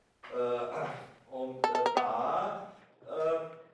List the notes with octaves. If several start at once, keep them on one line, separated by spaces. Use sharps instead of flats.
A4
A4
A#4
B3